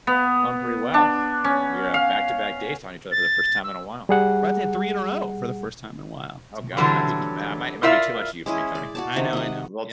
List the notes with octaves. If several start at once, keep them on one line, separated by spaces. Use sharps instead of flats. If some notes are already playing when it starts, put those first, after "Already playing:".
B3
D4
C#4
F5
A6
E6
G3 G#4 F#5
D3 E3 F#3 G3 C4 D4
E4 F4 A#4 D5 E5 F5
G#3 C#4 E4 G#4
D5
F#4 D5 A5
C3 D#3
D#5 F#5